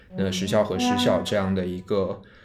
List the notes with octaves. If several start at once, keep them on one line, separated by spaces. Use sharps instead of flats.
F#3
G#3
B3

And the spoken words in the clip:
那时效和失效这样的一个